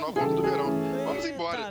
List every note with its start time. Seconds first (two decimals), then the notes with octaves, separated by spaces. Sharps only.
0.16 G#4
0.21 C#3 E3 G3 A4
0.44 G#4
0.65 E3 A3 C#4 E4